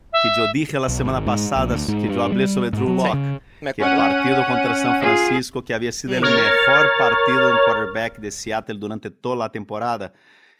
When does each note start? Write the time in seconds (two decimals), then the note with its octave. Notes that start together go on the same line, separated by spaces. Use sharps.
0.12 E5
0.88 B1
1.05 G#1
1.26 G#2
1.56 A#1
1.70 D2
1.88 G#2
2.09 G2
2.32 G3
2.73 G#2
2.88 F#3
3.14 C#3
3.79 C#4 F#5 D#7
5.00 F4 G#4
6.22 A#4 C#5 F6 A6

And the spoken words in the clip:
que yo dije la semana pasada que yo hablé sobre Drew Locke, sí, que el partido contra San Francisco, que había sido uh -huh. el mejor partido de un quarterback de Seattle durante toda la temporada.